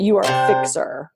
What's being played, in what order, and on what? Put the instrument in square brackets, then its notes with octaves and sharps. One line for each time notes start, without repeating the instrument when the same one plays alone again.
[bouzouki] C3 D4 C5 G5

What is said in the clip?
you are a fixer,